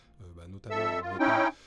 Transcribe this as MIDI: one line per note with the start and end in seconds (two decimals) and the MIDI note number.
0.70 1.00 41
0.70 1.00 69
0.70 1.00 76
0.70 1.00 88
1.02 1.17 42
1.02 1.17 65
1.19 1.48 61
1.19 1.48 63
1.19 1.48 64
1.19 1.48 79